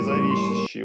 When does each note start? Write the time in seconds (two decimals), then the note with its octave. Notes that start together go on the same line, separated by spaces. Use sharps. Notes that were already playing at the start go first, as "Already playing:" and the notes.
Already playing: A2 E3 G3 A#3 C#6
0.11 C#6
0.31 C6
0.50 A#3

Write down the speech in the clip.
зависящий